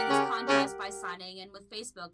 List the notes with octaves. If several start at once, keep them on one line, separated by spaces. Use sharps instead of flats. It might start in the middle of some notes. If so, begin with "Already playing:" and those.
Already playing: G4 A#4 D5 F#5
C#3 C#4
C#3 C#4